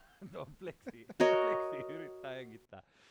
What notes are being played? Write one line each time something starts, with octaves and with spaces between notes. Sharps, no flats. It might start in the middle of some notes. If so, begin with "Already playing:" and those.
F#4 A#4 C#5 D#5